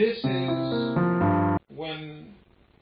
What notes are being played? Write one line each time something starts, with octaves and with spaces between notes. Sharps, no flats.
C3
E4
A#3
F3
G2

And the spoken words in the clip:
this is when